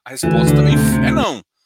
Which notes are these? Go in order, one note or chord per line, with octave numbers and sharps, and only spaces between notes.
D2 E3
D3
C3 A3
C3